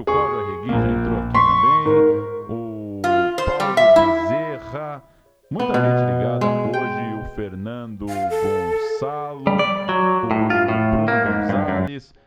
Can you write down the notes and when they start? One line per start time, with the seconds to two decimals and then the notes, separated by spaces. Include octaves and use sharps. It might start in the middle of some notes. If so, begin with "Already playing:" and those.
0.07 G#4 C#6
0.69 A#1 A#3
1.35 C6 C#6 B6
1.86 G#2 A#4
3.04 F4
3.38 C5
3.60 G3
3.77 E5
3.96 E4
5.59 B3
5.74 B2
6.41 G#3
6.73 G5
8.09 F5
8.30 A4
9.47 G3
9.59 D5
9.89 F#3
10.31 A2
10.50 F4
10.68 A2
11.08 A#3
11.26 G#2
11.49 G2
11.68 F#2